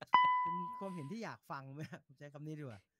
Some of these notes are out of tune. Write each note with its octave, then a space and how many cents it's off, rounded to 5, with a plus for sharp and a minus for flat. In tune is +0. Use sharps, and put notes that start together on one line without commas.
B5 +20